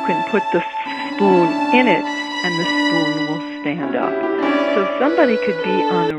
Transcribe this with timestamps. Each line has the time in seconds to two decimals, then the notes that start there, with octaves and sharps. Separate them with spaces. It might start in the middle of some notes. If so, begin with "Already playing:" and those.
Already playing: C#4 E4 A5
0.86 C#4 B5
0.99 C#4
1.05 D4
1.15 A5
1.25 C#4 E4
1.45 D4
1.58 C#4
1.71 D4
2.05 B5
2.34 B5
2.64 D4
3.78 F#4
3.83 C#4 E4
4.03 E4 G4
4.23 E4 G4
4.38 D4
4.43 C#4 E4 D5
5.02 B4
5.61 D4 A4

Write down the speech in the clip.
can put the f- spoon in it, and the spoon will stand up. So somebody could be on a